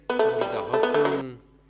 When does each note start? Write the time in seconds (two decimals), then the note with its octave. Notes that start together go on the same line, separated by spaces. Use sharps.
0.10 B3
0.19 A3
0.41 G3
0.74 A3
0.83 B3
0.94 A3
1.05 F#3